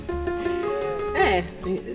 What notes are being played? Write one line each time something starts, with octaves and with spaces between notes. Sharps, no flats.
F4
F4
F4
G#4
G#4
G#4
G#4